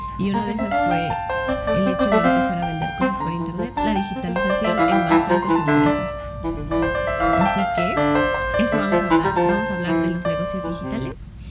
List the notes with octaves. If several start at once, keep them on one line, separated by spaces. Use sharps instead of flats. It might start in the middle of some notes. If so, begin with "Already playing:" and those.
Already playing: C6
A#3 A#5
A#3
C4 E5
D4 F5
G5
A5
C5
C4 D5
A3 D5
C4
C4 D5
A3 E5
C4 F5
G5
G5
C4 C6
D3 A#5
E3
F3
D4 A5
G5
C4
A#3
C5
D5
F3 E5
E3 F5
E3 G5
E3 A5
F3 A#5
C6
E3
A5
D3 E5
D5
E3
D3
E3 D5
C5
D5
E5
E3 F5
E5
A5
G5
F5
E5
D3 D5
C5
C5
D5
D3 E5
F3 E5
E3 C6
G3 A#5
F3 A5
C5
E3
D5
E3
C3